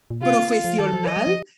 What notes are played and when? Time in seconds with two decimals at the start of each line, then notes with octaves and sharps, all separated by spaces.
0.10 A#2
0.22 C3 F4
0.50 F4
0.64 F3
0.79 D#3 A4
0.93 F3
1.07 F3 D#5
1.17 G3
1.27 F3